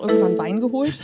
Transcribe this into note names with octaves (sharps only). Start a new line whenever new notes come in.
A3 E4 A4 B4 E5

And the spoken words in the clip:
irgendwann Wein geholt.